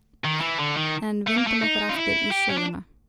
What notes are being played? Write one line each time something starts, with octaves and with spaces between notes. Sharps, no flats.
D#3
E3
D3
D#3
A3
A#3
A3
D#4
F4
E4
G4
C#4
D4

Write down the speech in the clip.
en vindum okkur aftur í söguna